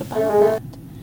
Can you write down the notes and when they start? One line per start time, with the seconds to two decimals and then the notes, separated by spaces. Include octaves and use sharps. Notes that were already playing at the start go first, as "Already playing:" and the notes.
0.15 A3
0.29 G#3
0.41 A3